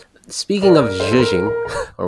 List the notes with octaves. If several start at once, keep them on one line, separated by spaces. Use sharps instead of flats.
A#4 D5
A#4
A4 C5
A4
A#4
A#4
A#4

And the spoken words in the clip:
speaking of zhuzhing, or